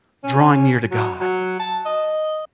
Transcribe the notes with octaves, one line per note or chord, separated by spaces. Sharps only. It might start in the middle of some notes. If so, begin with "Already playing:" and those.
C#4
F#3
F#3
A5
D#5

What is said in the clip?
drawing near to God.